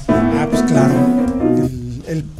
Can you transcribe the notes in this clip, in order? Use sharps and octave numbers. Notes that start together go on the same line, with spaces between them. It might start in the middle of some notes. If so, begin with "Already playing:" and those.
A2 E3 A3 B3
A#3
A3 B3
C#3 F3 A3 B3
C4
B3 C#4
A#3 C4
B2 F#3 D#4 F4